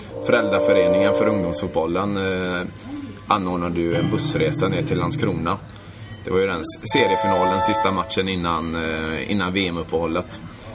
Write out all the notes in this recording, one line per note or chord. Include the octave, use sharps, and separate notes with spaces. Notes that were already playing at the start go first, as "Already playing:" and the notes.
D4 F#4 A#4 C5 D5
B1 D3 D#3 E4 G5
C#5 E5 A5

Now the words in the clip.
Föräldraföreningen för ungdomsfotbollen eh, anordnade ju en bussresa ner till Landskrona. Det var ju den seriefinalen, sista matchen innan, eh, innan VM-uppehållet